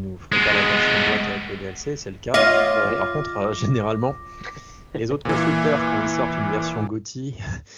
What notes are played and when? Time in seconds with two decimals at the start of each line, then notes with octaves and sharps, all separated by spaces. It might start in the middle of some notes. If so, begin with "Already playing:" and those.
0.32 G#3 B3
2.34 F4 C#5 D#5 E5 D6 A#6
5.25 A#2 E3